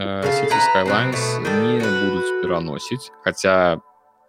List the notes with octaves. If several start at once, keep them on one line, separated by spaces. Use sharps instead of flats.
C#3 A4 F5
E4 B4 A#5
B2 F#3 C4
B2 A3
D#3 G3 A4
F#4 B4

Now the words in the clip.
сити skylines не будуць пераносіць хотя